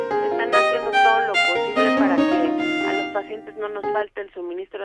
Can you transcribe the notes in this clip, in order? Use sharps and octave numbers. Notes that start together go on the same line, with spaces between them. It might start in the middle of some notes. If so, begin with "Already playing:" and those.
Already playing: A#4 C5
G#4
F4
G4 D#5
A#4
G#4
G5
F5
A#4
C4 D#5
C#4
D#4 C#5
F4
F4
F4 F5
G4
G#4